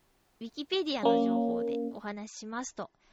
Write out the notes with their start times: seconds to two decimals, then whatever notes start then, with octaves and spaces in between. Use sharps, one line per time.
1.03 A#3 C#4